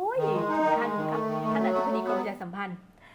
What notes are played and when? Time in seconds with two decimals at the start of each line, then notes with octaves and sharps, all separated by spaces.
0.17 D#3
0.33 G#3
0.49 D#4
0.65 D#3
0.80 G#3
0.95 D#3
1.11 A3
1.26 D#3
1.42 A3
1.58 F#3
1.73 A3
1.89 F#3
2.05 B3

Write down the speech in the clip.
ยถึงขั้นกับท่านอธิบดีกรมประชาสัมพันธ์